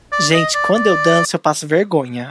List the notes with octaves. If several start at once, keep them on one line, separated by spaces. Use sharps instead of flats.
D5
D#5
D5
D5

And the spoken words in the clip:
Gente, quando eu danço, eu passo vergonha.